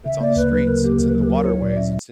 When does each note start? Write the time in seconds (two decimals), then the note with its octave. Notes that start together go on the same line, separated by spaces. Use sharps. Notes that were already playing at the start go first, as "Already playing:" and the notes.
0.05 C#3 E5
0.21 A#3 D5
0.36 D2 B4
0.52 F#3 B4
0.67 C#3 A#4
0.84 A#3 G4
0.99 D2 A#4
1.09 B4
1.14 F#3 A#4
1.23 G4
1.30 F#3 A#4
1.45 E4 C#5
1.62 A#2 D5
1.76 C#4 E5